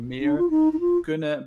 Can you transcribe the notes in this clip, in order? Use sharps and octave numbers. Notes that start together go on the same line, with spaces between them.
D4
F4
D#4
D#4
F4